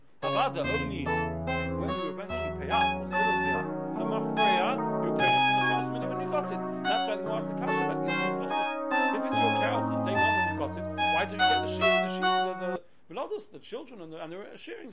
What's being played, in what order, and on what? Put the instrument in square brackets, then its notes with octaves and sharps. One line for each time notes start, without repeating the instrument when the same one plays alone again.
[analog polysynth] C#3 [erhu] C#5
[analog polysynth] E2 [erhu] C5
[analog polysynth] E3 [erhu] A4
[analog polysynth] C4 [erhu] C5
[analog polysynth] F#3 [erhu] C#5
[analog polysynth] E2 [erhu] E5
[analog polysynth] C#4 [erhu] G#5
[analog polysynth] F#3 [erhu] A5
[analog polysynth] D#3
A3
[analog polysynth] A3 [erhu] G#5
[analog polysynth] D#4
[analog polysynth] C3 [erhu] G#5
[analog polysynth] F#4
F#3
F#3
[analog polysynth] C#4 [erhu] F#5
[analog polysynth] D#3
[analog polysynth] F#4 [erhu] A4
[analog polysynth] C#4 [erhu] C5
[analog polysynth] D#4 [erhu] G#5
[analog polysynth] C4 [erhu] A5
[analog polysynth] A2 [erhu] G#5
[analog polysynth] D#4
[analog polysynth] F#2 [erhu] A5
[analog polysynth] F#2
[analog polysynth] F#2 [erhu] G#5
[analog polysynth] F#3 [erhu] F#5
[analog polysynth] F#4 [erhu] E5
[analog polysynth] F#4 [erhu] F#5